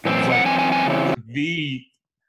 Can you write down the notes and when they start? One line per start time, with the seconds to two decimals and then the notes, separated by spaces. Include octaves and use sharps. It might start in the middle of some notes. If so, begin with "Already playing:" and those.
0.05 F#2 E3 C4
0.32 F#5
0.45 F#2 E3 C4 G#5
0.59 G#5
0.72 G#5
0.86 C#3 E3 C4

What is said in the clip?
He was like the